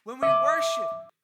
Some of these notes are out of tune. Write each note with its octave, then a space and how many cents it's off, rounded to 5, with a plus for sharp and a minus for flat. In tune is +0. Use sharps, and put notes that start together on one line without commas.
E5 +0 D6 +0